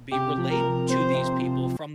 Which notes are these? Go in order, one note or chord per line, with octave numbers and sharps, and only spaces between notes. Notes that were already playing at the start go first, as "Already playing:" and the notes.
C3 G4
F3
A#4
C3
C4 C5
C3
F3